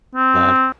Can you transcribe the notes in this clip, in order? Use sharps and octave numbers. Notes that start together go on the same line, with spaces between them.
C4